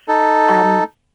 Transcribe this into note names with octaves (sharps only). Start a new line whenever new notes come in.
D#4 A4